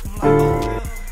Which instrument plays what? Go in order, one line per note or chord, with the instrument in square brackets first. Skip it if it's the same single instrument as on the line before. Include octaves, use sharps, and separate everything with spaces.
[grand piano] A2 G3 F4 A4 [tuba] D3